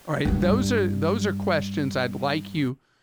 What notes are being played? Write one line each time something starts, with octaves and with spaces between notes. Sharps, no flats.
G2 G3